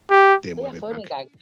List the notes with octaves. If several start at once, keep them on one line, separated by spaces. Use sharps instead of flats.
G4